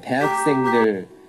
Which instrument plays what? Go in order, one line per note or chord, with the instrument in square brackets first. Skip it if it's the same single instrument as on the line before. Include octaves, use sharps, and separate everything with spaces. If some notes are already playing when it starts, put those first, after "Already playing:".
[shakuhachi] G4 [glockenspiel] A#5 D6 G6 B6
[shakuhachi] G4 [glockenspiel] A#5 D6 G6 B6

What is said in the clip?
대학생들,